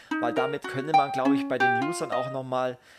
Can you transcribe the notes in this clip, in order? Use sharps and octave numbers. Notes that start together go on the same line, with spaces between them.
D#4
A#4
F#4
G5
C#4
G4
F4
D#5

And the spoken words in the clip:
weil damit könnte man, glaube ich, bei den Usern auch nochmal